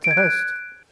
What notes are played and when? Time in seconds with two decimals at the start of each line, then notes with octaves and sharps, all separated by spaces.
0.04 D7
0.11 G#6
0.17 F#6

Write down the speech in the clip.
terrestre.